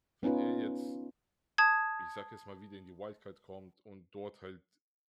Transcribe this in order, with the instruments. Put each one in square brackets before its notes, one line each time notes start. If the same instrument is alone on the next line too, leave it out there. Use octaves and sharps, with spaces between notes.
[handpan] B3 C#4 D#4 F4 B4
[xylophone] A5 D#6 G#6